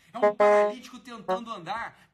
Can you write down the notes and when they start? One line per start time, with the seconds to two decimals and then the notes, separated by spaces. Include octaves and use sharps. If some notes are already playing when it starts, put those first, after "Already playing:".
0.22 G#3
0.40 G#3
1.29 F#3